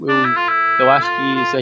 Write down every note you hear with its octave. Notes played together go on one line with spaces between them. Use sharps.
D4
E4
F4
E4
F4
F4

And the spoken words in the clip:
eu, eu acho que se a